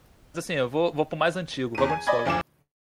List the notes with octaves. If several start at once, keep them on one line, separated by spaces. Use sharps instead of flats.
E2 D#7
G#5
D5 D#5 G#5 B5 G#6
F#1 D2 F3 D6 E7